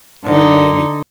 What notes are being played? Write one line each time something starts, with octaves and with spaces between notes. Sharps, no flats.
D3 D#4